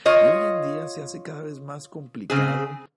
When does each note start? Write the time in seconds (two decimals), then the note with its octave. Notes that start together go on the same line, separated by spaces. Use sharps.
0.06 F4 C#5 D#5
2.30 C#3 C4 G#4